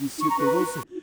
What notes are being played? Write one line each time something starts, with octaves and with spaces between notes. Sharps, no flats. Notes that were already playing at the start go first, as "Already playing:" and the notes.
C#6
A#5
B4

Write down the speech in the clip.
17:12,